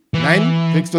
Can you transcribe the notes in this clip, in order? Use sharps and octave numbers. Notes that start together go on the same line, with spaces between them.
E3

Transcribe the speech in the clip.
Nein, kriegst du